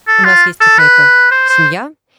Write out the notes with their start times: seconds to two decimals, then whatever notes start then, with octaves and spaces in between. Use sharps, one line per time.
0.08 A4
0.25 F4
0.61 A4
0.79 B4
1.31 C5
1.49 C5